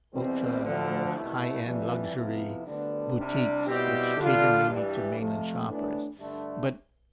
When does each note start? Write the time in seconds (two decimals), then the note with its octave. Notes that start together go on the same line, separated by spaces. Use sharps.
0.14 E2 B2 G3 C4
0.64 D2 D3 F3
1.15 C2 B2 A3 E4
1.65 F2 E3 G3
2.15 F2 C3 F3 B3 E4
2.66 D2 D3 G3 B3 D4
3.17 C2 C3 G3 D4
3.67 B2 G3 C4 E4 G4
4.17 D3 G3 D4 F4
4.68 G2 E3 G3
5.19 F2 C3 F3 A3
5.68 A2 E3 B3 D4
6.19 G2 D3 A3 D4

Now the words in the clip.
ultra high end luxury boutiques, which cater mainly to mainland shoppers. But